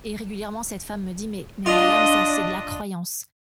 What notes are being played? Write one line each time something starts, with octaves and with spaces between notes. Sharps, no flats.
D4 F4 D#5